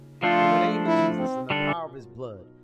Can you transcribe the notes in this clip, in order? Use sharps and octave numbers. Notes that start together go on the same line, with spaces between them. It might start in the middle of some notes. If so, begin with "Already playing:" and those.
F3 A3 D4 F4 A4 C5
E4
C4
D3 G3 D4 A4